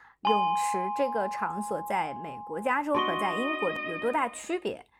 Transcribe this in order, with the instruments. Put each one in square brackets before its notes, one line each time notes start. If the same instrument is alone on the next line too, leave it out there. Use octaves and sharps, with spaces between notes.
[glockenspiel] G#5 C6
[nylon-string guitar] D4 F#4 D5 [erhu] D#5 [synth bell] C6 C#6 G7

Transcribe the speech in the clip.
泳池这个场所在美国加州和在英国有多大区别。